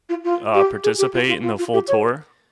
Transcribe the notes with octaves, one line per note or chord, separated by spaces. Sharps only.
F4
F4
G4
G#4
G4
F4
F4
F4
F4
G4
C#5